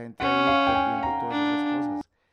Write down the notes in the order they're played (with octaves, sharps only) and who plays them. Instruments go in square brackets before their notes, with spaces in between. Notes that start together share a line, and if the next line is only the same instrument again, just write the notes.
[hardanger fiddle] C#4 [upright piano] F#5
[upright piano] F5
G5
G#5
A#5
[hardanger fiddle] D4